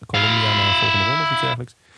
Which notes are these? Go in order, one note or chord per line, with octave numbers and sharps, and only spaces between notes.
E4 F5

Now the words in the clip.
Colombia naar een volgende ronde of iets dergelijks.